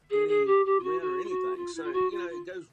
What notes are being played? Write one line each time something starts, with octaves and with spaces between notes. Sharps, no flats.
G#4
G#4
G4
G4
F4
F#4
F#4
F4
F#4
F4
E4
F4
F#4
F4
F4